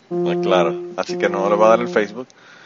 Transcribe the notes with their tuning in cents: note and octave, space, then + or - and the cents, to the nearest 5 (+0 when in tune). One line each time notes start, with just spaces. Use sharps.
F3 +5
F3 +30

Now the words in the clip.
Ah, claro, así que no le va a dar el Facebook.